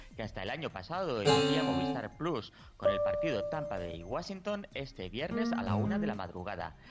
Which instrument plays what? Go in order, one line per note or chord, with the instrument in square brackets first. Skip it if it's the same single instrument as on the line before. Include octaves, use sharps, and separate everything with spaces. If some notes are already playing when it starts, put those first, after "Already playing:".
[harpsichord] D3 C4 C#4
[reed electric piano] D5
[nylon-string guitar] A#3
G#2
G#3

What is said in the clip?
que hasta el año pasado emitía Movistar Plus, con el partido Tampa Bay Washington este viernes a la una de la madrugada.